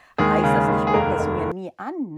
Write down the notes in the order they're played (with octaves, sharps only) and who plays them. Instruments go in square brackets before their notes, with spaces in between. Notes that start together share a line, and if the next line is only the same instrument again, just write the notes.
[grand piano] D#2 G#3 G#4
C#3
D#2
G#4
F1 A#3 A#4
F1